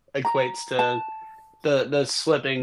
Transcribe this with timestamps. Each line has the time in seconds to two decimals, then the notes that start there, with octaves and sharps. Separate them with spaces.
0.25 A#5
0.79 A5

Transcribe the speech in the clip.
equates to the the slipping